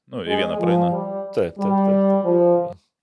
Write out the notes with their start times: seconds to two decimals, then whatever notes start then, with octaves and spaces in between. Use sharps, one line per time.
0.27 G#3
0.60 F3
0.92 G3
1.58 G3
2.24 F3